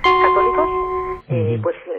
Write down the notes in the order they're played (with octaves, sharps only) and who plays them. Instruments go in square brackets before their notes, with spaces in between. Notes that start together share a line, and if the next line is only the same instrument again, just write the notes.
[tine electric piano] F#4 C6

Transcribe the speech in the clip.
católicos, eh, pues